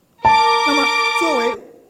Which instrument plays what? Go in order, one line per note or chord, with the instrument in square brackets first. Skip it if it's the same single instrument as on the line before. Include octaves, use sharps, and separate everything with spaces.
[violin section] A#4 D6 [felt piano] A5